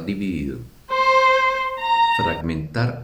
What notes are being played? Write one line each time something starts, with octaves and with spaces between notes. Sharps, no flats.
C5
A#5